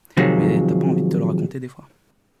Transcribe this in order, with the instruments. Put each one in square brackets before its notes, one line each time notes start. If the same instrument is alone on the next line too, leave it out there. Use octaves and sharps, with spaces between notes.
[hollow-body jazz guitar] C3 D#3 F3 F#3 G#3